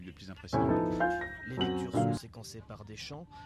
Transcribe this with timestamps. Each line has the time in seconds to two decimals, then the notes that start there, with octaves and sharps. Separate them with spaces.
0.53 E2 A2 C3 A3 C#4 E4
0.68 F3 B3 D#4 E4 A4
1.00 F4 F5 G#5 G6
1.21 A#6
1.57 F#2 C4 F#4 F#7
1.93 A#2 D3 F#3 F5